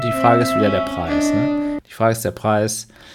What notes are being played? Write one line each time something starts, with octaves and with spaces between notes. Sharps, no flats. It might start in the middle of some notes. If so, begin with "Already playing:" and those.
Already playing: E5
C4
C#4
D4 D#5